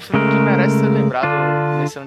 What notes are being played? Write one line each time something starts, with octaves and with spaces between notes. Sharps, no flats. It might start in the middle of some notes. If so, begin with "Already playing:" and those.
C#3 G#3 A3 A#4
D3 D4 F4